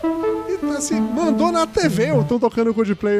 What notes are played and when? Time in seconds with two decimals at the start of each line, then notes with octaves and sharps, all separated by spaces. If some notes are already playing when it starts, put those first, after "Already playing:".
0.03 E4
0.23 A4
0.62 D4
0.92 A3
1.22 A3
1.83 E3
2.12 D3